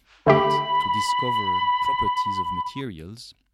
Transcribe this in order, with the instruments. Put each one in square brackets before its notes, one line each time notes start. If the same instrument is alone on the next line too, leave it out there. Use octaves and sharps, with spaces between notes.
[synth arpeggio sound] D3 A3 G4 [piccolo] B5